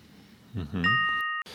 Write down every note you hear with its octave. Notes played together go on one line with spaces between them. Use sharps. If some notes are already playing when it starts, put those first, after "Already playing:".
D#6 A#6 F7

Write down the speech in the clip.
Mhm.